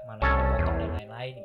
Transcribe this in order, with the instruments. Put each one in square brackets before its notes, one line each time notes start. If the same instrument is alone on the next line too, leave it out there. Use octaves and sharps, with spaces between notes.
[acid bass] C2 [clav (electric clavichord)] C#4 A4
[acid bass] E2